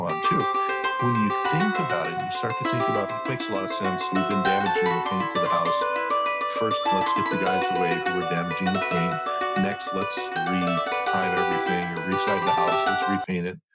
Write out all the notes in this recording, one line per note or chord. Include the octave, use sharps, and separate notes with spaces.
G4
C5 D6
G4
G4
C5
C5 C6
G4
C5
G4
F#4 B5
F#4 F#5
C5 E5
F#4 F#5
F#4
F#4
C5
C5
E4 E5
G4
E4
C5
E4
E4
E4
C5
F#4
C5
F#4 E5
C5
F#4 G5
F#4
A5
A4
F#4 B5
D5 C6
E4
D5
D5 C6
D5 C6
B4
E4
D5
B4
D5
D5
D5
E4 A5
E4
C6
E4
B5
B4
B4 F#5
F#4
B4
F#4
F#4 F#5
D5
D5
B4
F#4 F#5
E5
B4
E5
F#4
F#4
D5
F#4
F#4
F#4
D5
B4
F#4
F#4 G5
D5 F#5
D5
E5
D5
F#5
B4
G4 F#5
B4
G4
E4
E4 G5
E4
B4
G4
C5 B5
G4 A5
G4
G4 E5
G4 F#5
C5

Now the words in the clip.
on too. When you think about it, and you start to think about it, it makes a lot of sense. We've been damaging the paint to the house first let's get the guys away who are damaging the paint. Next, let's re-prime everything or reside the house. Let's repaint it.